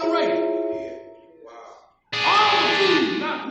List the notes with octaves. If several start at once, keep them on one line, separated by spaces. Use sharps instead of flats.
E4 F4 G#4 C#5 E5 A#5
D4 G#4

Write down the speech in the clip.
the raven. Wow. All the food, not,